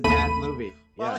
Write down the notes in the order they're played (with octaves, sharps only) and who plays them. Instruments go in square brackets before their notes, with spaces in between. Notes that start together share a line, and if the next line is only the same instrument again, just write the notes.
[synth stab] A1 D#2 A3 B5 D#7